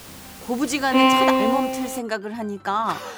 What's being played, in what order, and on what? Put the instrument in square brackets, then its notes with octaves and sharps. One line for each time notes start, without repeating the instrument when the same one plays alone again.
[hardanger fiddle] C4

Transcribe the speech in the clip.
고부지간에 첫 알몸 틀 생각을 하니까